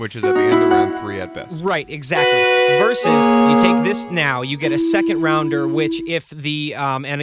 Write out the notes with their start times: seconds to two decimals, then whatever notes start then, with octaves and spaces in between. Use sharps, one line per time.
0.23 F#4
0.35 D#4
0.52 E4
0.71 F#5
2.15 F#4 B4
3.04 A#3 G#4 C#5
4.62 E4